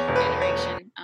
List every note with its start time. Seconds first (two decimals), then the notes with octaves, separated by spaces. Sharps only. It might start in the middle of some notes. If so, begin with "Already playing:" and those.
Already playing: E2 C#5
0.08 E1
0.16 B4
0.29 E1
0.42 C#5
0.49 E1